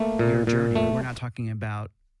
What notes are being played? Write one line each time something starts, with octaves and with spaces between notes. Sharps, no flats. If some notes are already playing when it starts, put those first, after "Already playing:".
Already playing: A3 A#3
A#2
A#2
A3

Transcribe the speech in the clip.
your journey. We're not talking about